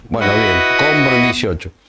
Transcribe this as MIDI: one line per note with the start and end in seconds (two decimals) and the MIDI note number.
0.21 1.30 64
0.21 1.30 66
0.21 1.30 71
0.21 1.30 75
0.21 1.30 78
0.21 1.30 87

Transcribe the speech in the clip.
Bueno, bien, compro en 18.